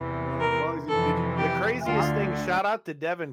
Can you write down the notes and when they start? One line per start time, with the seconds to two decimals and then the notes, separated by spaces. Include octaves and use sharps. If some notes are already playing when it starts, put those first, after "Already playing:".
Already playing: E2 C3 E3
0.40 A#4
0.88 F2 C3 E3 A4
1.37 G4
1.85 D2 D3 F4